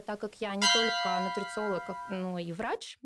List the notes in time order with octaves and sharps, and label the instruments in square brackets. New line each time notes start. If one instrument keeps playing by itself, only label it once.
[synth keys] F5 B5 F6 G6 B6 C7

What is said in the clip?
так как я не только нутрициолог, но и врач